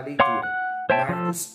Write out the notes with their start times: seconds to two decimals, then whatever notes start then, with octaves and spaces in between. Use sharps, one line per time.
0.20 C#5 F5 F#5 C6 D6
0.42 F#5 F#6
0.90 C5 C#5 E5 G5 A5
1.09 F3 A4